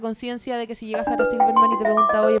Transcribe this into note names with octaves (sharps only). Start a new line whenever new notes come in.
D5
D4
B4
G5
C6
F#4
E5
D6
D#5
C5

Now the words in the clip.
conciencia de que si llegas a Sarah Silverman y te pregunta, oye,